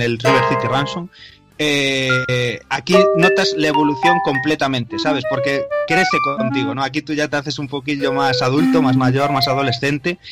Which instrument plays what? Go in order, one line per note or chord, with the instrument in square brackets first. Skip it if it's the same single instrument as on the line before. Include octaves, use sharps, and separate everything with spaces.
[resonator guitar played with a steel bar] G3 G#3 G#4 A#4 C5 E5
[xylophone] F6
G4 D#5 D6
G4 A6 E7
A#5
G5 B5 A6
A#6
[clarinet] E4
C#4
D#5
C#5
D5
F#5
D6
A3
C#4
[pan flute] B4
C4
F5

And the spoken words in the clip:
el River City Ransom, eh, aquí notas la evolución completamente, ¿sabes? Porque crece contigo, ¿no? Aquí tú ya te haces un poquillo más adulto, más mayor, más adolescente